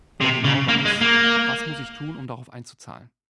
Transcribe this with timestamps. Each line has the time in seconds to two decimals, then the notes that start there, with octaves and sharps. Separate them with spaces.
0.21 C3
0.44 C#3
0.69 A#3
0.85 G#3
1.01 A#3